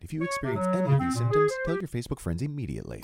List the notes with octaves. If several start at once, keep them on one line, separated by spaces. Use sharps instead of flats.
C#5
C3
F#3
C#3
C4
A#2
G#4
C5
G4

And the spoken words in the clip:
If you experience any of these symptoms, tell your Facebook friends immediately.